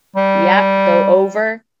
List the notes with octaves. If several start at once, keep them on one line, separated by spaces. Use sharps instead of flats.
G3